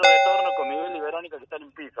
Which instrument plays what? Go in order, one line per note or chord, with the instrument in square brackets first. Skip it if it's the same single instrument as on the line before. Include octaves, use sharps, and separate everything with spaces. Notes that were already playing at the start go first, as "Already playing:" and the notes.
[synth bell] C#5 G5